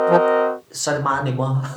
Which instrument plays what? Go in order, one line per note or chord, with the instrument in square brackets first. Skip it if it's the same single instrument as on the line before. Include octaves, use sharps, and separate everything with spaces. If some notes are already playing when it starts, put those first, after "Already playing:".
Already playing: [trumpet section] C4 F#4 A#4 D#5
[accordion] F3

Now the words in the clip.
så er det meget nemmere.